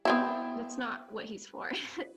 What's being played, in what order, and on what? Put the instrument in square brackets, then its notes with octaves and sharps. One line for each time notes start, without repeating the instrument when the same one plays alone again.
[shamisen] B3 C4 E4